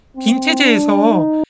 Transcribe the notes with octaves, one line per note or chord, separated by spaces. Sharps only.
C4
D4
D#4